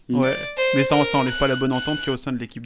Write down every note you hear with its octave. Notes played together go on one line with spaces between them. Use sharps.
D5
C5
A#4
F#6
F#6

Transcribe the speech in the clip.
Hmm. Ouais. Mais ça, ça enlève pas la bonne entente qu'il y a au sein de l'équipe